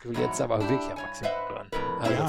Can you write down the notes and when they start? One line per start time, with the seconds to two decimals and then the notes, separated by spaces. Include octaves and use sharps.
0.14 E2 G#2 F#3 F#5
0.60 D4 E4 G4
0.96 G2 C#5 G#5
1.23 B4 C5 D#5 E5 F#5
1.72 F2 A2 E3 A#4 B4
2.04 C4 E4 G4 A#4 C5